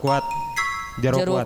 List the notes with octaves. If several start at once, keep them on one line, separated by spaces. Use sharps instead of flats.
A#5
D#7
C#6 E6 G#6 B6 C7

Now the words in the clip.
Kuat. Jarwo, Jarwo kuat.